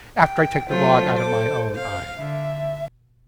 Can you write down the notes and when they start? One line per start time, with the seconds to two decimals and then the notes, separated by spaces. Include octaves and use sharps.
0.20 G5
0.69 F#3 A3 F4 C5
1.19 A4 D6
1.75 F5
2.17 D3 E5